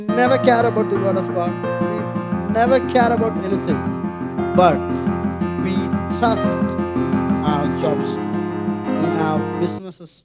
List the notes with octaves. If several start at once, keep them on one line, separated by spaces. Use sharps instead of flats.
F3 D#5
A#2 D#5
F3
A#2
F3
A#2
F3
A#2
F3
A#2 C5
F3
A#2
F3
F2
F2
F3
C3
F2 D#4
F2
F3
C3
F2
F2
F3
C3
F2 F4
F2
F3
C3
F2
F2
F3
C3
F2
F2
F3
C3
D#5
F2 C5
F2
F3
C3
F2
F2
F3
C3
G#2 G#4
F3
G#2
F3
G#2
F3
G#2 C4
D#4
F3 F4
G#4
G#2 A#4
F3
G#2